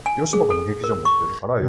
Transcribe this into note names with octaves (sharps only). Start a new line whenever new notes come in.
G#5
G#4
A4
A#4
C#6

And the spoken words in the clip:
吉本も劇場持ってるから、うん。